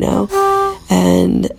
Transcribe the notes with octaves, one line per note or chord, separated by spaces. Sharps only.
C4
G4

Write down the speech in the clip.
now, and